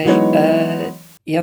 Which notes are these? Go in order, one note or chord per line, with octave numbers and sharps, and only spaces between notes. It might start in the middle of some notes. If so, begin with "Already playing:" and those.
E3 F#3 G#3 B3 D#4 C#5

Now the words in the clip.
robisz? E, ja